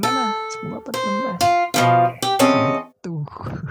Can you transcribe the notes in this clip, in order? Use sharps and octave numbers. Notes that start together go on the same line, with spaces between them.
A4
C5
F4
B2 F3 F4
G4
E2 C4 C#4 D#5 A5